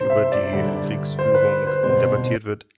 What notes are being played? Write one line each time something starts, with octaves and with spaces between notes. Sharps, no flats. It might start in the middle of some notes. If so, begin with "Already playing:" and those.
Already playing: C3 B3 C5
E5
D5
G2 D3 G3
C5
B4
C5
B2 G3 C4 C5
C5